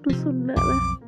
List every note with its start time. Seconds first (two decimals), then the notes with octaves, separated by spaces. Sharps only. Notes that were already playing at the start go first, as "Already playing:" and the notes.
0.09 C3 F3
0.56 B1 F2 D6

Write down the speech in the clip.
no son nada,